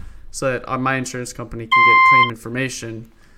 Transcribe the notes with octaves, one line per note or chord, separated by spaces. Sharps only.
C6